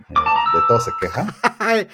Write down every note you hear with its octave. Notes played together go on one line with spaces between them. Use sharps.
D6
A5
A#5
E6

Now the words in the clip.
Eh, de todo se queja.